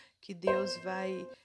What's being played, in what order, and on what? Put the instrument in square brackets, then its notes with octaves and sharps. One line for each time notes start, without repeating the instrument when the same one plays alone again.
[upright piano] C5